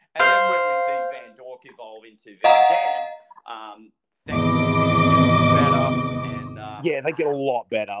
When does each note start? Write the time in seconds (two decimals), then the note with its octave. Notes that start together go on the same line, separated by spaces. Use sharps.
0.19 C5 F5
2.44 D#5 F5 F#5 A#5
4.29 G#1 E2 C3 D#5 D6